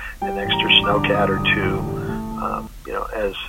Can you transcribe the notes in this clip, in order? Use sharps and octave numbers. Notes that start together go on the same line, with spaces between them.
G3 G5
A1
A#5
G2
D6
D3
G2 D#6
D3
A1
G3
A3
A3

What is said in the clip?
an extra snowcat or two, um, you know, as